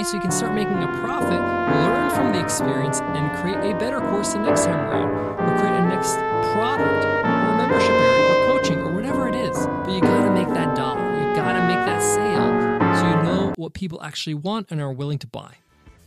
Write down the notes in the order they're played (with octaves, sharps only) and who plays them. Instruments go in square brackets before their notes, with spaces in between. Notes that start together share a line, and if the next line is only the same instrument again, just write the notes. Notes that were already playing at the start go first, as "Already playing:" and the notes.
Already playing: [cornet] F4
[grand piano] D2 D3 F#3 [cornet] F#4
[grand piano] C#2 C3 E3 [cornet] F4
[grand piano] F#1 F#2 D#3 G3 B3
E2 C#3 E3 A3
[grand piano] A1 G2 D3 [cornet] D#4
[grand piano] C3 E3 G#3 [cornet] D4
[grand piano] F1 F2 C#3
[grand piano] G2 E3 G3 C4 F4 [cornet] D#4
[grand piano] F#1 F#2 D#3 [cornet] E4
[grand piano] G#1 G2 E3 A3 D4
A1 G2 E3 G#3
[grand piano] A#2 F3 G#3 [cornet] G4
[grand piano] C3 E3 G#3 [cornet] A4
[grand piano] A2 E3 A3 D4 F4
[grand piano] G1 G2 D#3 G#3 C#4 [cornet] A#4
[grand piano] A#2 F3 A3 C#4 [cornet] A4
[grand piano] F#1 F#2 D#3 G3 A#3 [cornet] C5
[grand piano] G1 F#2 D#3 G3
[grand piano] F#2 C#3 F3 A3 C#4 [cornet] C5
[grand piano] F2 D3 F#3 B3 D#4 [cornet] C5
[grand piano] G1 F2 D3 [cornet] B4
[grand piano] G#2 D#3 G3 B3 D4 [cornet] A#4
[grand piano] B2 G3 C4 [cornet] A4
[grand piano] A#1 A#2 F#3 [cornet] G#4
[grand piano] C2 A#2 F#3 A#3 D4 [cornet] F#4
[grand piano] G#2 E3 G#3 [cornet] G#4
[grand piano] B1 A#2 F#3
[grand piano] G#2 F3 G#3 C#4 [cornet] A4
[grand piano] G1 F2 D3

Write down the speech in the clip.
So you can start making a profit, learn from the experience, and create a better course the next time around, or create a next product, or a membership area, or coaching, or whatever it is. But you got to make that dollar. You got to make that sale so you know what people actually want and are willing to buy.